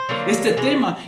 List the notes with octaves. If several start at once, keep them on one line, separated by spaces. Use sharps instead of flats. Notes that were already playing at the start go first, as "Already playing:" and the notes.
Already playing: C5
D3 F#3 A#3
C3 E3 G#3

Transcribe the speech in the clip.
este tema